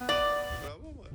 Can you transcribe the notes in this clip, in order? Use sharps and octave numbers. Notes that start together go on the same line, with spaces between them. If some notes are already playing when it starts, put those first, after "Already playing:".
Already playing: B3
D5